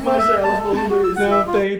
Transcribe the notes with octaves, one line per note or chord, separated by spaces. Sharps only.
C4
E5
A5
A4
A5
F#4
E6
F#5
E5
F4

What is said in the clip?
Magela falando isso. Não, tem,